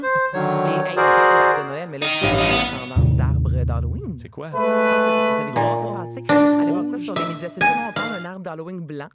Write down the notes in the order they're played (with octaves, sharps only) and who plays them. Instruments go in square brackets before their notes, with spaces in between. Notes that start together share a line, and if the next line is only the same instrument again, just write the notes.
[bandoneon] C5
D3 D#3 F#3 C#5
F#4 G#4 A#4 C5 D5
[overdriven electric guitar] D#3 D#4
[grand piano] A1 G2
[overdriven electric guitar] F3 D#4
B3
[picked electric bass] D#2 A2 C3 G3
[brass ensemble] G#3 A3 B4
[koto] A#2
D4
E5
G#5
F5